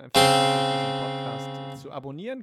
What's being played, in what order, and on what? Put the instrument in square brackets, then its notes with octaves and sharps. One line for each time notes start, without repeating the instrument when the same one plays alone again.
[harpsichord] C#3 C4 C6